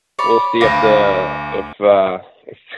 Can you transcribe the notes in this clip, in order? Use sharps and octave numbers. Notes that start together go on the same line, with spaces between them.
C#5 D5 B5
D2 B4 F5 D6 A#6